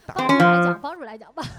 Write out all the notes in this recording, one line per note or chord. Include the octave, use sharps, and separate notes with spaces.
C4
C#4
F3